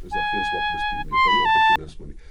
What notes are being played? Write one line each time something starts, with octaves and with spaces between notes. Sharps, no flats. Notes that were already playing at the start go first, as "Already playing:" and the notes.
G#5
C6
B5
A5